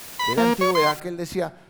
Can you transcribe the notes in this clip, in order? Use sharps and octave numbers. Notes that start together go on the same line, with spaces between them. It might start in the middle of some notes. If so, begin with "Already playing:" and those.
B5
A#3
C#5
C6